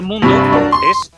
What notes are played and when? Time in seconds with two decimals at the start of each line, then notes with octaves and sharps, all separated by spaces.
0.22 A#1 G2 C3 B5 C#6
0.52 F#3 D4 F#4 A4 A#4
0.72 C6